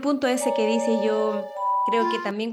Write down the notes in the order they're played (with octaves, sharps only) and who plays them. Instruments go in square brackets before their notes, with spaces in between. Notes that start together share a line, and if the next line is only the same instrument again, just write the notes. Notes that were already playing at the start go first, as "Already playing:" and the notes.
[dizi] D5
[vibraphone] C#5 G#5 A#5
G5 B5
[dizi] F4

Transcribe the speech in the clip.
punto ese que dice yo. Creo que también